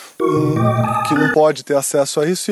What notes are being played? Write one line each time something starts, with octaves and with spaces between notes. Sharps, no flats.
E4 F#4 A#4 C#6
C3
A#2 A3 D#5 G5 D6
G#5 A5 D#6
C4 A#4 F#6 A6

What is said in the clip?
um, que não pode ter acesso a isso.